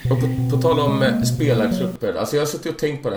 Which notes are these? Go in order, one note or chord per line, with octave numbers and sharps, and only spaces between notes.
B2
C4
B2
C4
B2
G#3
A#3
B2
B2
A#3
F#3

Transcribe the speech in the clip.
Och på, på tal om eh, spelartrupper, alltså jag har suttit och tänkt på det